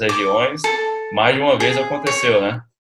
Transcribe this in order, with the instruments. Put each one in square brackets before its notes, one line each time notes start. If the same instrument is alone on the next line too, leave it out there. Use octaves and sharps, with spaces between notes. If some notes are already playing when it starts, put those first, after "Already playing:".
[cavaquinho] D6
A4
G#4
C#5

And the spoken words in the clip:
regiões, mais de uma vez aconteceu, né?